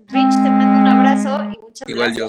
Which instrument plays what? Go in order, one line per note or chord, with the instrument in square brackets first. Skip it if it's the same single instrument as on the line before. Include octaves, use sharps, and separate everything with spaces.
[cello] G#3 [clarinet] C4